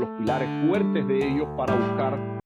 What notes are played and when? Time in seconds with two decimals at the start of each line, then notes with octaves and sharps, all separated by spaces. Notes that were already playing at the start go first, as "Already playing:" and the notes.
Already playing: A3
0.27 D3
0.74 G3
1.21 D2
1.68 A2 G3